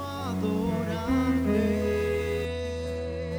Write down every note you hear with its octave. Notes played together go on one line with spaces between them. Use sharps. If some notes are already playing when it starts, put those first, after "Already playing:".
F#2
E3
C4
G#3
G#4